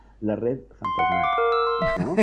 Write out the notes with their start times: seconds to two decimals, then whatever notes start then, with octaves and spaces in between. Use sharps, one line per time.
0.85 C6
0.99 F#5
1.12 F5
1.24 D6
1.38 A#4
1.52 E6
1.67 C6
1.82 E5